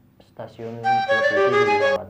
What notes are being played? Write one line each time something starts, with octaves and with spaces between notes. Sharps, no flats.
G5
C#5
D5
G4
G#4
G#5
C#5